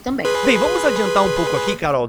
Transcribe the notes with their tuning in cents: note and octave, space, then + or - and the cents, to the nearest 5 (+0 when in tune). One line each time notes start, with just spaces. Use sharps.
G#4 +0 B4 -5 C6 +5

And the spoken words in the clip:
também. Bem, vamos adiantar um pouco aqui, Carol.